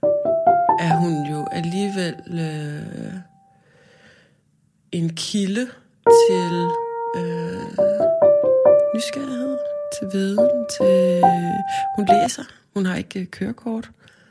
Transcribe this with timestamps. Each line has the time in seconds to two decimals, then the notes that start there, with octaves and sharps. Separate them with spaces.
0.03 D5
0.25 E5
0.47 F5
0.69 A5
0.90 G5
6.06 A#4
7.78 D5
8.00 E5
8.22 D5
8.43 C5
8.65 D5
10.38 D5
10.80 C5
11.23 G5
12.09 F5